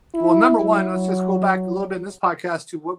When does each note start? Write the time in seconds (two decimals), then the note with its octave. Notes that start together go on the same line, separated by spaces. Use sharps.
0.14 E4
0.59 F#3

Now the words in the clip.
well, number one, let's just go back a little bit in this podcast to what